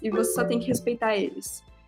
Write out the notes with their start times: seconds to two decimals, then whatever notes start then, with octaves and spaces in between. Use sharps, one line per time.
0.12 F4 F#4 A4 C5
0.36 F3 D5